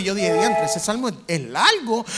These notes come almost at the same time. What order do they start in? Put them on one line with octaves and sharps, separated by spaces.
E5 A4 G#5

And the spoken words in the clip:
Y yo dije, diantre, ese salmo es largo.